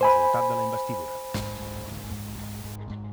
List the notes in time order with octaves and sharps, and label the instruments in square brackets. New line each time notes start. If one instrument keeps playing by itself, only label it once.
[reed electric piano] C5 G#5 B5